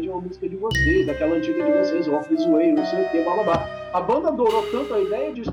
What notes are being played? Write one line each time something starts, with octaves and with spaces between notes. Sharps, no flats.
C2 A#6 F#7
C5
D4
E5
F#3 D#5
G#4